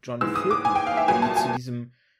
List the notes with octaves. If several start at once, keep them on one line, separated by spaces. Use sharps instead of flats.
G#2 E3 G#3 B3 E6
D#6
D6
G#5
G5
F5
E5
C2 A#2 F#3 B3 G#5
A5
G#5